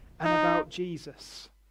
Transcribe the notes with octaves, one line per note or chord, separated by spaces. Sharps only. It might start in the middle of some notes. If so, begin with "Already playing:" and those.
D#4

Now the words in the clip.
and about Jesus.